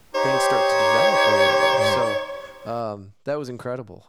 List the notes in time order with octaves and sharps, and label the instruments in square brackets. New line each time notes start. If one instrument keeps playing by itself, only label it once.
[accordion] D#4 G4 C5 [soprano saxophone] C#5